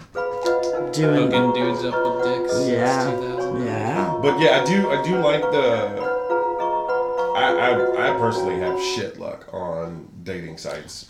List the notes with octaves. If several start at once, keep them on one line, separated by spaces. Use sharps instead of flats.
G#4 B4 F5 B5
F4 B4 D#5 F#5
D#4 A#4 F5 G#5
F#4 B4 D#5 G#5
G#4 B4 F#5 A#5 C#6
F4 G#4 C#5 G#5
F4 B4 D#5 A#5 C#6
F4 B4 F#5
G#4 B4 D#5
G#4 B4 F5
F#4 C#5 F5 B5
F#4 C#5 G#5 C#6
G#4 C#5 F5
F4 A#4 D#5 A#5 C#6
A#4 C#5 F#5 A#5 C#6
F#4 B4 F#5 A#5
G#4 D#5 A#5 C#6
C#4 G#4 B4 F#5
B4 F5 A#5 C#6
D#4 A#4 C#5 F#5
B4 F#5 B5
F4 G#4 B4 F5 A#5
G#4 D#5 A#5 C#6
B4 F#5 B5
B4 F5 A#5 C#6
F4 G#4 B4
F#4 B4 D#5 F#5
A#4 C#5 F5 A#5
C#4 F#4 C#5 G#5
F#4 C#5 F#5 B5